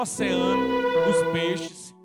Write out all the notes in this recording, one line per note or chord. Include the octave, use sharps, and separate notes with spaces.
C2 B4
E3